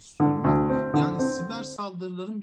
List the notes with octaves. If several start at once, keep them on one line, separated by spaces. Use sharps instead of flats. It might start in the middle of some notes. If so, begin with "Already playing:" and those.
D3
D2
C4
D3
C4